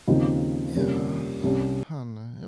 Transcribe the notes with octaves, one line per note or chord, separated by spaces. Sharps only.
D#2 C#3 F3 C4 D#4
F2 C3 G3 A#3 C#4
C2 C3 G3 C#4